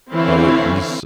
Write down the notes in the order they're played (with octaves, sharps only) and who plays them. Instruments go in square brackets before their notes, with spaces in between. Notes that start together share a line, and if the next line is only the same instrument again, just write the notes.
[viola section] D3 E3 C4 E4 C#5 F5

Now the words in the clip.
äh, ist.